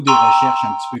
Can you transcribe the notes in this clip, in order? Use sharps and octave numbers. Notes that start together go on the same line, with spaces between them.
G5 A#5 C6 C#6 E6 D#7